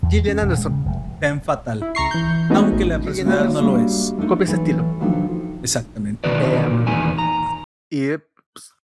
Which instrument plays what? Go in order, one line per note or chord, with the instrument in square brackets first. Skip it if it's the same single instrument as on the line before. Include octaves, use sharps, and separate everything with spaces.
[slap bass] E2
C#4
D#1
G#3
C#3
F1
[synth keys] E4
C#2 A#5 C#6 C7
E3 G6
G#3 A3 B3 C#4 D#4 F#4
A1
[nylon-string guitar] G#3 A#3 E4 F#4 C#5 D5
G3 A3 A#3 D4 F#4 F5
A3 D4 D#4 A#4
E3 F#3 A3
C3 D#3 F3 F#3 A3 D4
[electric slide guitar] B2 D3 D#3 F#4 B4 D5
A#2
E2 D#3 G#5
A#5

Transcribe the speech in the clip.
Gillian, Anderson. En fatal. Aunque la personalidad no lo es. Copia ese estilo. Exactamente. Y pues,